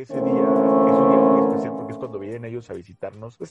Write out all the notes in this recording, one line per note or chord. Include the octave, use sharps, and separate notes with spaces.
D3 E3 A3 A#3 C4 C#4